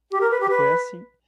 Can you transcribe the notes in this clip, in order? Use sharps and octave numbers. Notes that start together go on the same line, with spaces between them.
G4
A#4
B4
G4
B4